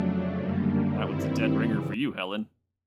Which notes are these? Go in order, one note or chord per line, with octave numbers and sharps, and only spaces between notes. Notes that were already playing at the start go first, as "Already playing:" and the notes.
Already playing: F2 C#3 F#3 A3 D4
F#2 D3 G3 A#3
G2 D#3 G3 C4 E4
C#3 E3